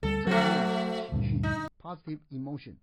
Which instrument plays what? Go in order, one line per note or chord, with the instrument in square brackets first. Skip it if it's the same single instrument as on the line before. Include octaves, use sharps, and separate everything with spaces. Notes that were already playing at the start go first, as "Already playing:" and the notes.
[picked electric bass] D2 G3 [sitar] A4
[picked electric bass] F#3 [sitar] A3 C4 F#4
[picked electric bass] D2 G2 A#2
[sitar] D#4